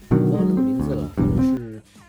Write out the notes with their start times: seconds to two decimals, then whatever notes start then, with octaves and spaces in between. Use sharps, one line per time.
0.11 B2 D3 D#3 F#3
0.34 F#3 G#3
0.57 C4
0.80 D2
1.18 E1 B1 E2 G2
1.39 C4